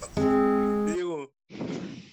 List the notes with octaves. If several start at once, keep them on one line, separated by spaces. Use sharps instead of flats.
G#3 C4